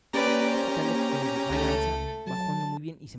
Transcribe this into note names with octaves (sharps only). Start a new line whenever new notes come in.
A#3 C#4 G4 B4 D5 A#5
C5
C#2 A3 A4
F#3 A5